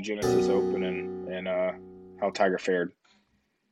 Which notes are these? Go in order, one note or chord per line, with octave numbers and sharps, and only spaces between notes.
F#2 G3 B3 G#4 A4 A5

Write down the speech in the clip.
Genesis Open and and uh, how Tiger fared.